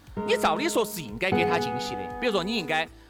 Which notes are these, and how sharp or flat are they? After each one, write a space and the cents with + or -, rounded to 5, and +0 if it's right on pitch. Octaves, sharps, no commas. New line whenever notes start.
G#3 +20 A#4 -20
B3 -10 G#4 +0 F#5 -5